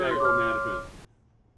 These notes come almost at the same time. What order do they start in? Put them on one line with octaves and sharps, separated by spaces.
C6 C#5 D6 F6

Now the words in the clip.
bankroll management?